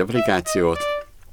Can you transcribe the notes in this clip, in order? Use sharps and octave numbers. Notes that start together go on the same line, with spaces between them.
E5
D#5
D5